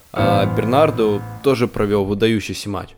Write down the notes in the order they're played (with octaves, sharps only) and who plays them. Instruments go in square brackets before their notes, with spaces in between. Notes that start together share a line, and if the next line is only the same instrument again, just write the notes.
[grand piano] A1 E3 B3 C5 F6 C#7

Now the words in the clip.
а Бернарду тоже провел выдающийся матч.